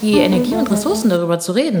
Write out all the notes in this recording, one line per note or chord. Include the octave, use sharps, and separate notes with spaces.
D4
B3
A3
G#3
A3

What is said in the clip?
die Energie und Ressourcen darüber zu reden.